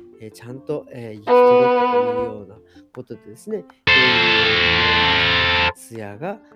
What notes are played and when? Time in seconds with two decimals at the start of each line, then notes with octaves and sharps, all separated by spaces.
1.27 B3 B4
3.88 A4 C5